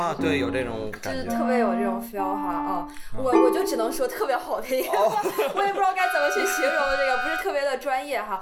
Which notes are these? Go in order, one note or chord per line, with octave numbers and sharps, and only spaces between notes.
F#2
A#3
D4
E4 G4 G#4 A5 C#6
F#5 D#6 F6 G6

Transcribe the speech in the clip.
啊，对，有这种就是。特别有这种 feel 哈啊！我我就只能说特别好听，我也不知道该怎么去形容这个，不是特别的专业哈。